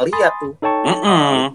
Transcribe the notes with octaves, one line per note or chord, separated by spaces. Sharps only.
G#5 B5 C6 D#6 A6
D#4 A4 C#5 G5 A5 C#6
D#5 F#5 C6 D#6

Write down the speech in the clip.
ngeliat tuh. Mm-mm.